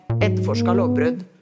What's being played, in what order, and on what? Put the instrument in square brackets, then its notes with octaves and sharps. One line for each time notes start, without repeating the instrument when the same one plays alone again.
[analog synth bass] A#2
[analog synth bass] G#2 [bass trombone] F#3
[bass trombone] A#3
B3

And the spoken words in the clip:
etterforska lovbrudd